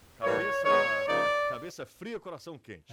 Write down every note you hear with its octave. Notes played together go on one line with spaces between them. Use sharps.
A2 E3 G3 A#3 C#5
D#3 G#3 B3 D#4 C#5
C#3 F3 A#3 D#4 D5